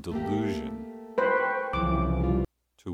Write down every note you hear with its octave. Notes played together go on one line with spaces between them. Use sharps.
A3 A#3 G4
B4 C5 G5 C#6
C2 C#3 E3 F3 D6
G3 F4